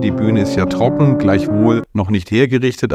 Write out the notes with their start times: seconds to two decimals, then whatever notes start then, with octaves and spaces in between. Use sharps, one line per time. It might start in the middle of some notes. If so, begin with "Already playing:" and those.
Already playing: F3 C4
0.09 C3
0.23 A3 C#4
0.39 D4
0.55 F#3
0.70 F#3
0.84 D3 D4
1.01 D3
1.16 C#4
1.31 F3
1.46 C#4 D#4
1.61 C#4